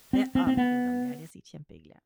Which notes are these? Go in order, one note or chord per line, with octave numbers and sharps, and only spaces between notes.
C4
C4
C4
B3